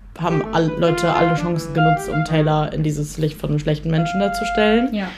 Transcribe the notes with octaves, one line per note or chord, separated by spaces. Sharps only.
G4
A3
B4
F4
F4
D4
E3
F5
G4
F5
D#3
F5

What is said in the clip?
haben alle Leute alle Chancen genutzt, um Taylor in dieses Licht von einem schlechten Menschen darzustellen. Ja.